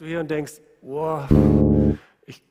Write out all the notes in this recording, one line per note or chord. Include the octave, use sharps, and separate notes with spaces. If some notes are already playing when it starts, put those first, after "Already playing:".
D2 G#2